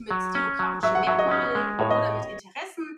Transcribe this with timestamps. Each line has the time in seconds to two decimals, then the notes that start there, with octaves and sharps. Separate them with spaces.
0.11 F#3
0.35 C#4
0.59 F#3
0.83 F#3 E5
0.95 F#5
1.07 F#3 E5
1.19 D#5
1.31 C#4
1.55 G#3
1.79 A2 C#5
1.90 D#5